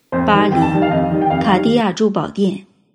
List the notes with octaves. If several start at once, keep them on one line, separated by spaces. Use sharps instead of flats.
F2 C5
D#3 G3
F2 G5
A5
D#3 G3
F5
F2 D#5
D#3 G3
G5
F2 F5
D#3
G3